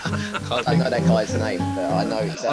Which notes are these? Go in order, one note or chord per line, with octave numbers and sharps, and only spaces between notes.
G2 D3 G#3
G2 D3
F2 C#3 E3 G3
F2 C#3 E3 G3
G2 D3 C4
G2 D3 C#4
G#2 E3
E3